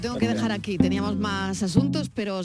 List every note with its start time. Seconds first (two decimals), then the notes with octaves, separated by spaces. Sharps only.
0.22 A2
0.80 F#1 F#2 C4
1.77 E1 C3 F#3 C#4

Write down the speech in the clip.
tengo que dejar aquí. Teníamos más asuntos, pero